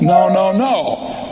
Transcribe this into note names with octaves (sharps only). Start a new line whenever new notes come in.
F5
D#5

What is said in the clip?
No, no, no.